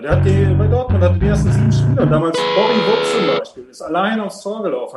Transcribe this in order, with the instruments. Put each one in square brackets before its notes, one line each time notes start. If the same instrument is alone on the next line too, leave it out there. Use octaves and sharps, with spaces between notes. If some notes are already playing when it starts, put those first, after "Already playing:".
[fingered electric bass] F#2 C#3
F#2
C2 D#3 G#3
A2 C#3
D3 A#3 B3
[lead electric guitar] G#4 B4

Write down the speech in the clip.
Der hat die, bei Dortmund hatte die ersten sieben Spiele und damals Bobby Wood zum Beispiel ist allein aufs Tor gelaufen.